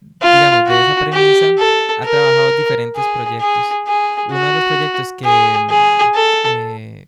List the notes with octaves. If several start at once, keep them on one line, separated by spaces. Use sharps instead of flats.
F4
F#4
G4
A4
A#4
G#4
G#4
G#4
F#4
G#4
G#4
A4